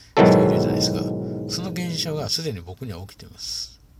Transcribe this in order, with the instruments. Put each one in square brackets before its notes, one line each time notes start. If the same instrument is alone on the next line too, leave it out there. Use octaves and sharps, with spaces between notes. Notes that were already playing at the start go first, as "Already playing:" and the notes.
[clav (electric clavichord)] B1 G#2 D#3 E3 F#3 A4